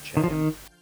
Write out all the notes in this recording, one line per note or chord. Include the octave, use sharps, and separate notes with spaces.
D#3
F3
D#3